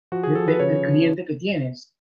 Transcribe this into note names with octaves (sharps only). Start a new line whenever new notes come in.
F3 F#4
G#4
F3 A4
B4
C#3 C#5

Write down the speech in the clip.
del cliente que tienes?